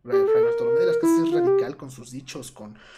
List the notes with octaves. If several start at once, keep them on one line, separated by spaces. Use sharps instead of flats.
G4
A4
A#4
E4
F4
G4